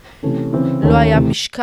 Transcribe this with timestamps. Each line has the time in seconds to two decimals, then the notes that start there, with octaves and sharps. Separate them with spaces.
0.23 C3 E3 A3 C#4
0.53 C#3 E3 C4 E4
0.83 D#2 D#3 A3 C#4
1.14 C3 E3